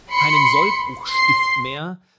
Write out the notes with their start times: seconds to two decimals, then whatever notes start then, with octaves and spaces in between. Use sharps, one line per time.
0.12 B5 C6 C#7
1.10 C6 C7